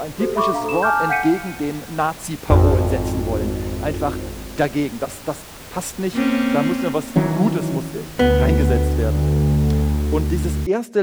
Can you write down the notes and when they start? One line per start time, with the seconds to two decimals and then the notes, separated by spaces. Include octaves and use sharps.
0.19 F#4 G4 A4 C5
0.35 A4 E5 B5 C#6 D6
0.53 D4 F5 A#5
0.65 A4 E7
0.83 G#5 A5 D6 F6 G6
1.09 F5 F#5 G6 B6 C#7 D#7
2.50 G#1 F2
6.12 A#3 C4 C#4
7.16 D#3 E3 F#3 C#4
8.19 D2 B3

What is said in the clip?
ein biblisches Wort entgegen den Nazi-Parolen setzen wollen. Einfach dagegen. Das, das passt nicht, da muss nur was Gutes muss reingesetzt werden. Und dieses erste